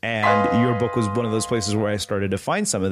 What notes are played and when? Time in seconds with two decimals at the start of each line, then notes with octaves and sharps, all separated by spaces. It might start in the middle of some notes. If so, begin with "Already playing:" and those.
0.23 B4 D#5 F5 G#5 C6 B6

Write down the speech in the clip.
And your book was one of those places where I started to find some of